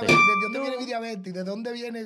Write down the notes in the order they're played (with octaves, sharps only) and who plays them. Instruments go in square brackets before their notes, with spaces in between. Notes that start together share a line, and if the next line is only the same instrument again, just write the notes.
[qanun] D6